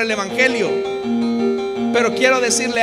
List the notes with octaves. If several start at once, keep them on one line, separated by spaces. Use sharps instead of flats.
C4
A#2
D#4
G3
C4
A#2
D#4
G3
C4
A#2
D#4
G3
C4
A#2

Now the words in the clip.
el Evangelio, pero quiero decirle